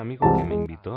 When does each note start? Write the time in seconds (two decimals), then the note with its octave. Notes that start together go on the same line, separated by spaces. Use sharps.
0.22 C2 C3 E3 G#3 A5
0.50 G#3